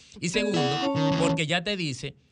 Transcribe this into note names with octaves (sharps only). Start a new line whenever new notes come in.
B3 G#4 D5
E4 F#5
C#4 C#5 A5
D#3
D2 E3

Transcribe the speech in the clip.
Y segundo, porque ya te dice